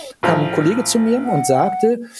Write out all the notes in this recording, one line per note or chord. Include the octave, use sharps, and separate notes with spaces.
A1 F3
F#5